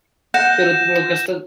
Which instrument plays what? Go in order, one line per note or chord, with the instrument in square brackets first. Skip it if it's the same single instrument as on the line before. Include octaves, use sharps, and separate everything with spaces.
[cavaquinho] F#5 [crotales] G6 A#6 E7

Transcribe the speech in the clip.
però el que està...